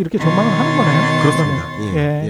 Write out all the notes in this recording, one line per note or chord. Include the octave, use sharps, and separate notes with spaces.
B2 D#3 C#5 C6 A6